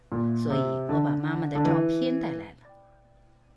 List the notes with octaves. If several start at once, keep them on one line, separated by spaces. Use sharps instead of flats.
A#2
C3
D3
D3
E3